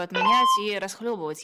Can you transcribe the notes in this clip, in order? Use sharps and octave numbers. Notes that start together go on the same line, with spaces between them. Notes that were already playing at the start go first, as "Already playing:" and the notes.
B4
A5
C6